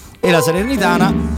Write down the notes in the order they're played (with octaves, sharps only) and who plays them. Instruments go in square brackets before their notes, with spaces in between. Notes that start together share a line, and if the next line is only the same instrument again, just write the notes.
[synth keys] A#4 B4 G5 B5 C6 F#6
C2 F2 A6 C#7
G3 A#3 C#4 G4 G#4 D#5
E3 F#3 G3 A3 A#3 D4
D2